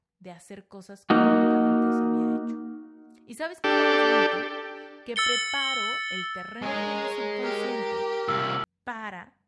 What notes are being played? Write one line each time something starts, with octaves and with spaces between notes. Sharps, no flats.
A#3 D#4 F#4
D4 G4 A4
E6 A6 C#7 G7
G#3 G#4 A#4 C#5
G4 A#4
C2 F4 E6